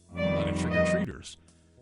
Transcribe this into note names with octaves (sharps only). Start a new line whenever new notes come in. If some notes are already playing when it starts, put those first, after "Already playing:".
F2 D#3 G3 B3 D5
D#5